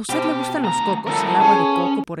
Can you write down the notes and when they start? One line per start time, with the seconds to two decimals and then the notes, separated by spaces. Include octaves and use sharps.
0.09 B2 G4
0.64 D2 A#5
1.07 F3 E4 A4 A#4
1.41 B3 C#4 G#4 A4